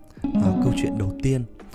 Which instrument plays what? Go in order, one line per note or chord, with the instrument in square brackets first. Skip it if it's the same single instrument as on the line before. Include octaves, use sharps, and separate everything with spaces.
[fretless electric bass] C#4
G#3
F#3
B3
C#4